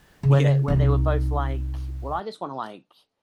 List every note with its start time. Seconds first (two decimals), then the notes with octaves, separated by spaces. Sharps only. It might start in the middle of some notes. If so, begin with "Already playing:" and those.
0.23 C#3
0.68 C2 D#4